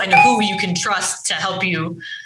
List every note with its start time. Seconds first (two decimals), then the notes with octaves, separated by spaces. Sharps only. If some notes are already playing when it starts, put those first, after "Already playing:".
0.13 G5 G#5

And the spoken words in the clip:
and who you can trust to help you.